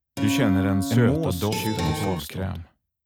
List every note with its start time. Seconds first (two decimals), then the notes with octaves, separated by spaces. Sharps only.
0.17 C#3
1.52 A4
1.79 D#3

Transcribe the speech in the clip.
Du känner den söta doften av solkräm.